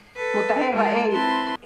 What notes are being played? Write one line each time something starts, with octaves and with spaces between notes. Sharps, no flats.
A4 B4
G#3 F4 A4 A#4
C4 E4 B4 A5 C6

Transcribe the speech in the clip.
mutta Herra ei,